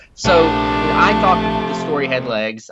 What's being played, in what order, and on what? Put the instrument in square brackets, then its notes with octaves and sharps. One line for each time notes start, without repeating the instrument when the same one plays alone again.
[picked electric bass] A#1 [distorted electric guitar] C3 F3 [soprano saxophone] A3 [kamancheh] D4